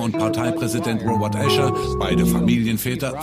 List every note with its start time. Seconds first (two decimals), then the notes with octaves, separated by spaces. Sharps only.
0.14 E4
1.07 G#2 A5
1.45 F#4 G#4 C#6
1.83 C2
2.11 F3 A#3